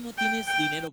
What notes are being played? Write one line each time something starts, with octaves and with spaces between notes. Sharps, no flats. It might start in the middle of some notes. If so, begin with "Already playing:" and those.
G5
G5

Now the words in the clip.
no tienes dinero